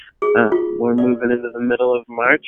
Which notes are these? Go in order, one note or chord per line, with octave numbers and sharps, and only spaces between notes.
G#4
F4
D5